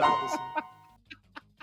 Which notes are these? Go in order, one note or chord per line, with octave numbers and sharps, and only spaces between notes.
F#5 A#5 C6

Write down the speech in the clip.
nada, assim.